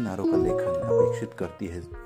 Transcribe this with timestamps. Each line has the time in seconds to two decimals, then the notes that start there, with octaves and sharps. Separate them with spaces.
0.24 E4
0.33 A#2 F#4
0.49 C#5
0.67 C#5
0.82 A#2 C#5
0.90 A#4
0.98 B4